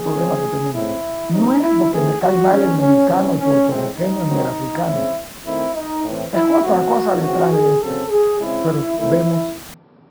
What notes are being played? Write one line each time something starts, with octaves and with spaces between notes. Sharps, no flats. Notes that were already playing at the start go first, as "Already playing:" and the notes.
Already playing: G#4
C#3 G#3 C4
A2 G#3 C4 E4
C3 F#3 C4 D#4
E4
C3 E3 A3 C4 G#4
F#4
D#3 G#3 C4 C#4
C#4
C3 E3 C4 C#4
C#4
A2 G#3 C4
D#4
D#3 F#3 C4
C#3 G#3 C4 E4
D#3 A3 C4 E4
D#4
A2 E3 C4
E4
A2 F#3 C4 F#4
C#3 E3 C4 F#4
G#4
C#3 F#3 C4 A4
G#4
C#3 G#3 C4 E4
D#3 A3 C4 E4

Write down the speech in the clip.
problema que tenemos. No es porque me cae mal el mexicano, el puertorriqueño ni el africano. Es otra cosa detrás de esto. Pero vemos,